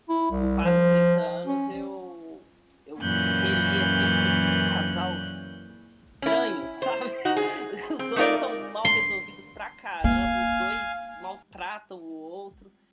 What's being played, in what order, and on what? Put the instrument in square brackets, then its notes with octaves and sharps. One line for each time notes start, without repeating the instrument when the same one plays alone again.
[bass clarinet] E4
C2
F3
C#4
[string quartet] F#2 A#2 E3 C#4 F#6 G6
[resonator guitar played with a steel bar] C#4 E4
C5
D#4 F#4
G#4
C4
A3 D#4 F4 A#4 D5
[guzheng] C6
[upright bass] A#3 [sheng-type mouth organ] F5 G#5